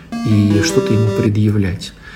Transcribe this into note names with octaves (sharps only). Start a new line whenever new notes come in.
A#3
A3
E3 E4
G3 G4
G3 G4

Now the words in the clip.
и что-то ему предъявлять.